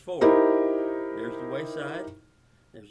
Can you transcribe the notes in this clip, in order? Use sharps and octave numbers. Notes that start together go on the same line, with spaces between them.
D#4 E4 G4 A#4 C5